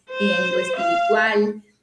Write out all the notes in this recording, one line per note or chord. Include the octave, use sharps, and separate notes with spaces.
C5
F5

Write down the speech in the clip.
en lo espiritual